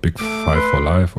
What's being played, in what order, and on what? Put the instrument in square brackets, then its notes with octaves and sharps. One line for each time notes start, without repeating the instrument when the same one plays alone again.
[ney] A3 [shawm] D6
[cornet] B4 [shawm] C6